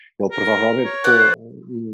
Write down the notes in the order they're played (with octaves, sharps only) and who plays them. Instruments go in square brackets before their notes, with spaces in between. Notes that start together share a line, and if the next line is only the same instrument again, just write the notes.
[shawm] A#4
C#5
[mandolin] B4 D5 F#5
[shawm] C5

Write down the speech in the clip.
Ele provavelmente com